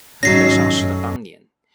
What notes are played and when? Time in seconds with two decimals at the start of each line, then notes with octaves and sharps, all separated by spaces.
0.23 G#1 F#3 A3 C#4 D#4 A#6 C7
0.68 F#2